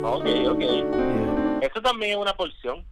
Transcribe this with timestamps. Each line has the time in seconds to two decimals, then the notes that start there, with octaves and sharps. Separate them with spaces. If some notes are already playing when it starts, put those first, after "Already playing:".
Already playing: D3 F#4 A4
0.20 D#4
0.25 A3 D4 F#4
0.61 D#4
0.69 A3 D4 F#4
0.93 F#4
0.98 C4 D#4
1.14 A3
1.27 D4
1.36 C4
1.45 D4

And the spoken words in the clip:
Ok, ok. Yeah. Eso también es una porción.